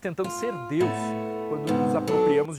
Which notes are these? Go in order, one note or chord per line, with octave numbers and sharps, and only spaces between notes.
F4
A2 A3 B3
G#2 C3 B3
F#3 D4 A4